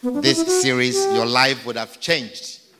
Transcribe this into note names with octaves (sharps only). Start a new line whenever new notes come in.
B3
D4
E4
E4
F#4
G4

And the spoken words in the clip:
this series, your life would have changed